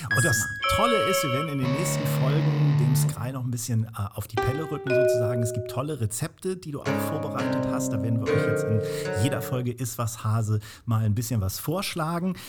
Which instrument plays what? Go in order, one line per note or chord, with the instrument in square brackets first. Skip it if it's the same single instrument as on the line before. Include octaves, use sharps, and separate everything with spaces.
[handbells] G#6
[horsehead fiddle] C#5 [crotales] E6 D7 G7
[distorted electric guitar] D2 C#5
[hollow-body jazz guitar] G4
[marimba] F#4 D#5
[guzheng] G#2 C#3 G#3 D5
C3 G3 G#3
D3 D#3 F3
F#3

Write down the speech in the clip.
Und das. Tolle ist, wir werden in den nächsten Folgen dem Skrei noch ein bisschen auf die Pelle rücken, sozusagen. Es gibt tolle Rezepte, die du auch vorbereitet hast. Da werden wir euch jetzt in jeder Folge Ist was Hase mal ein bisschen was vorschlagen.